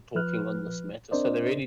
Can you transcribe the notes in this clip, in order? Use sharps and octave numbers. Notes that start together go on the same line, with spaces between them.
F3 B4 F6 F#6
C4 D4 A#4 C5 D5 D#5